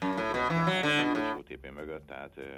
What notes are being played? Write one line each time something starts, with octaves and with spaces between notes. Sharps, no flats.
F#2
A2
B2
E3
F#3
D3
B2
A2